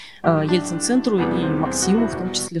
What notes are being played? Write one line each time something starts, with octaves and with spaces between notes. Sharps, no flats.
A1 A2 F#3 G4
D4
E1 E2 C3 E3 G3 B3
C4
C4
F#4
E4
C2 B2 G3 F#4